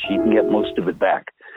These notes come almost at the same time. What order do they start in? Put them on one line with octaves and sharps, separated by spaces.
F5 E5 E4 G#4 F#4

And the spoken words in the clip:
You can get most of it back.